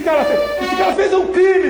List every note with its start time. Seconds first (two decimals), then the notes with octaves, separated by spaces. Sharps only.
0.16 D5
0.60 F#4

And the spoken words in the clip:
cara fez. Esse cara fez um crime!